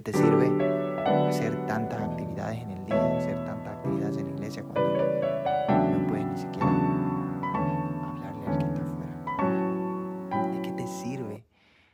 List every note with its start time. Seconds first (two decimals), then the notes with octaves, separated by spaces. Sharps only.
0.13 D3 F#3 B3 D4 G4
0.23 A4
0.31 G4
0.59 C#5 E5
0.98 E5
1.06 D3 F#3 B3 D4 D5 F#5
1.99 E2 B2 A3
2.91 E2 B2 A3 C#5 E5
3.84 C#3 E3 G3
4.76 C#3 E3 G3 B4 D5
4.95 C#5
4.99 B4 D5
5.22 C#5 E5
5.45 D5 F#5
5.68 E2 C#3 F#3 A3 D4 E5 G5
6.61 E2 C#3 F#3 A3 D4 A5 C#6
7.43 B5
7.54 E2 D3 A3 C#4 A5 C#6
8.46 E2 D3 A3 C#4
9.27 B5
9.39 A2 F#3 C#4 A5 C#6
10.31 A2 F#3 C#4 G5 B5